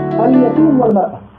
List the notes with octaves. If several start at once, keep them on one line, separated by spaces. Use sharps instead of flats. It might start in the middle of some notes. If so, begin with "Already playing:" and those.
Already playing: D2 D3 F#3 E4 F#4
E4
D4
D2 D3 G#3 D4